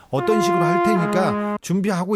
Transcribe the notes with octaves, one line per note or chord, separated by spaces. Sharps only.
F4
G#3